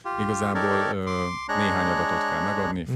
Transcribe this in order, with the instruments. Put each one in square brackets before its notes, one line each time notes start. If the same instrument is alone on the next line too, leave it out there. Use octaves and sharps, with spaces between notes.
[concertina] F4 G4
D#4 G4 A4 A#4 C#5 D5
C6 D6
G#3 D4 C#5 A#5 F#6